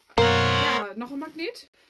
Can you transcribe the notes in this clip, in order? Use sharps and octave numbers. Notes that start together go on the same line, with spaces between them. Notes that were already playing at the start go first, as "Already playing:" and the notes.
F#2 B2 A#3 A#4 C5 C#5 F#5